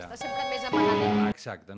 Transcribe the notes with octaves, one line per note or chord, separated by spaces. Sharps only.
C#5 G5
G2 C#4 D#4 G#4 B5
G#2 F#5